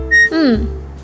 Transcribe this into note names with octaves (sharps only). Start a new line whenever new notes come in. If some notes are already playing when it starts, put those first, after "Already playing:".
A#6